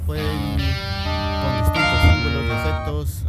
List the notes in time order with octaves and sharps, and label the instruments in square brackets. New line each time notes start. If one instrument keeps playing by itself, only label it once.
[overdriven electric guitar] G#2
G3
[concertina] D4 D#5
[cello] F3 F5 [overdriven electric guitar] A#4
[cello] A#2
[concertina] D#5 G5 C#6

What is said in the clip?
pueden con distintos ángulos y efectos